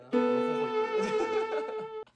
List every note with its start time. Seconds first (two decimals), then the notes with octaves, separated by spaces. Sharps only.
0.13 B3 A4